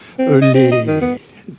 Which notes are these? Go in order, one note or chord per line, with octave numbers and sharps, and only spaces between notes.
C4
D#5
C4
D#5
D#3
B3